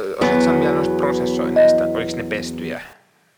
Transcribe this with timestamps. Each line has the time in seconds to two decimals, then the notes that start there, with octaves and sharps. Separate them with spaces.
0.21 E2 F#3 B3
1.56 D#5